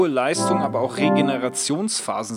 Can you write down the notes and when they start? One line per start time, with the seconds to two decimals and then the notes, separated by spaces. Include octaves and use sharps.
0.35 A2 G3 C4 E4
0.96 C3 G3 D4 F4